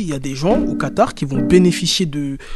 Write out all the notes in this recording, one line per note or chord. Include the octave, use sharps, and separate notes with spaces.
G3 A#3 D4
G3 A#3 D4